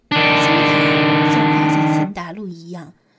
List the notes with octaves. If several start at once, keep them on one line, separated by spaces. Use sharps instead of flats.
D#3 D4